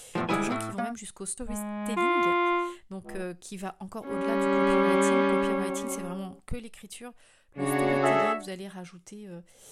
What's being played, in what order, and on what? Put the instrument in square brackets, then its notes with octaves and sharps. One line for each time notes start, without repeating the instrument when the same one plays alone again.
[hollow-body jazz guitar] E2 A2 F3
D2 G3 G#3 E4 G#5
A2 A3
A#3
[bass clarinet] G#3
F4
C#2
[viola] G3 C#4
[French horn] C#3 [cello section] D4 F#4 C#5
[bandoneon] G#4 A4 [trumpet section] E5